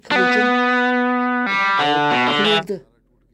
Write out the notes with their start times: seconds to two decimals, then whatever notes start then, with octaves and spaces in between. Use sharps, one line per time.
0.11 D4
0.16 B3
1.46 G3
1.79 D3
2.11 B2
2.28 D3
2.44 E3